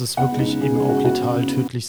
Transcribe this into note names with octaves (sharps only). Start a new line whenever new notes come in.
B3 F#5
G#3
D#4
C#3
C#3 G#4
G#3 G#4
C#3 F#4
B3 F#4
C#3
C#3
B3